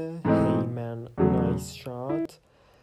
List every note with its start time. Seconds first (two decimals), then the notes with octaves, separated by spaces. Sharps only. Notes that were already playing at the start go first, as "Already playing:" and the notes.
0.25 G#2 E3 A3 C4 D#4
1.18 E2 C#3 F#3 A3
2.09 E4